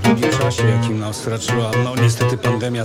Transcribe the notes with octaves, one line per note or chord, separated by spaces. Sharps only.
G#3 A#3
D#3 F3
C3
B2
A#2
B2
B2
A#2
B2
B2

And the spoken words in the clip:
długim czasie, jakim nas raczyła, no niestety pandemia,